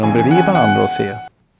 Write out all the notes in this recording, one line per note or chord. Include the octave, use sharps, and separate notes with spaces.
E2 C#3 E3 G#5
G#5
F#5
G#5
F#5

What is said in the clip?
dem bredvid varandra och se